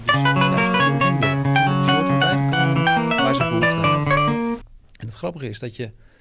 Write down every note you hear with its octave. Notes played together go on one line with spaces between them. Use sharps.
D5
C#3
B4
F#3
B4
A#3 A#4
B4
C#3 C#5
C#3 C#5
C#3 E5
C#3
G5
F#3
C#4 F#5
C#3
F#5
C#3
E3 F#5
E3
G5
A#3
E5
C#4 F#5
E3 E5
E3 D5
D3 D5
D3 C#5
D5
A#3